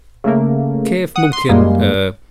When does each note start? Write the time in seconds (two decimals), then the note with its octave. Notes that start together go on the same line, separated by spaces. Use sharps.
0.24 C#3 A3 A#3
1.16 F#5 D#6
1.33 C6
1.49 F#2 G3 G#3 A#3